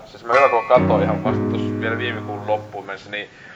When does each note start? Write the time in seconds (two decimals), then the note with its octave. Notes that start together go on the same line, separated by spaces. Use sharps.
0.33 C#6 A6 B6 C7 D7 D#7
0.75 F#2 D#3 C#7
1.25 G#2 B2